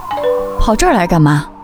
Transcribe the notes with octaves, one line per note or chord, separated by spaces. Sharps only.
G#5
D5
B4